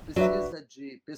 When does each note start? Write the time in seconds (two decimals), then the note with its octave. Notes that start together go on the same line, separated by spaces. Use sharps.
0.16 F#3 D4 F#4 B4 E5